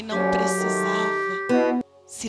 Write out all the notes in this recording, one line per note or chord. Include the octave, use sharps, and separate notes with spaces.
A#1 D3 F#3 C#4 G4
D#3 A3
B2 B3 E4